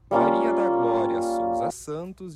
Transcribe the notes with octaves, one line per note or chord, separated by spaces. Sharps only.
G3 A#3 C#4 F4